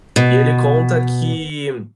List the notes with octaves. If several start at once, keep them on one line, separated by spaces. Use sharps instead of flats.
B2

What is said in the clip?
e ele conta que